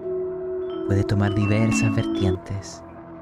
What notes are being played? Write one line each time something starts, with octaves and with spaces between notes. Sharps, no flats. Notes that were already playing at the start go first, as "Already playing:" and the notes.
Already playing: F#4
F#4
E4
D#4
C#4
A3
C#4
E4
F#4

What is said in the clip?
puede tomar diversas vertientes.